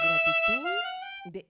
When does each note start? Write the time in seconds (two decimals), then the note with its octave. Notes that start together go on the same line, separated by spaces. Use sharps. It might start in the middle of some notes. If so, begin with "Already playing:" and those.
Already playing: E5
0.64 F5
0.83 F#5
1.02 G5